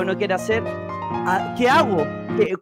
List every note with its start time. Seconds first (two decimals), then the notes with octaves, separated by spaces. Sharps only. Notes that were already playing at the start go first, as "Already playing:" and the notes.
Already playing: A#2 F3 C5
0.39 D#5
0.51 G2 F3 D5
0.66 D#5
0.89 C6
1.02 A#5
1.10 A#2 F3 G#5
1.27 G5
1.39 F5
1.70 G#2 F3
1.99 D#5
2.29 A#2 F3